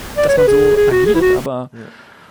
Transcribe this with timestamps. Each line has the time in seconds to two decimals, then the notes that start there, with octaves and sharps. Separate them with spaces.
0.18 D5
0.28 C#5
0.38 B4
0.48 G#4
0.77 G#4
0.92 F#4
1.06 G#4
1.15 E4
1.21 F#4